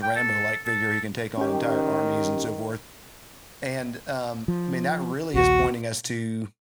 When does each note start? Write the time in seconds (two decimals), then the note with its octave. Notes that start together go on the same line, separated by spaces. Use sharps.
0.03 G5
0.16 A4
0.66 A4
1.38 D#3 C#4 G4
4.48 F3
5.34 A#1 D#2 F#4